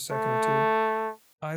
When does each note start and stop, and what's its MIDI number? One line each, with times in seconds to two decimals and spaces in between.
0.12 1.10 57